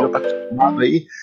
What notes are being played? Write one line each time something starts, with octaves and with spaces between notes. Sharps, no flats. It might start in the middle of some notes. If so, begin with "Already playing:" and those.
Already playing: G#3 C4 F4 A4
C5
B4 D5
F3 G#3 D4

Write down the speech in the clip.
já está acostumado aí